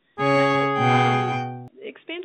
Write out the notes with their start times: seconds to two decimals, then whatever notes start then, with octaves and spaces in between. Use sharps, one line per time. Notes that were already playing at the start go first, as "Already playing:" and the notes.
0.19 C#3 G#4 C#5
0.78 B2 G5